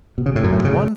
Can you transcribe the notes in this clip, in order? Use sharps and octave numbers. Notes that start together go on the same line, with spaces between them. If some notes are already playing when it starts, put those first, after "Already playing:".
B2
C#3
A2
F#2
A2
C#3